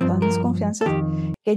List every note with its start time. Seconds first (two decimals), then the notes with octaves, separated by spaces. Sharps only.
0.01 G2 F3 C4
0.22 A#4
0.81 A4
0.86 F2 D#3 G4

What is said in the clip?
todas mis confianzas que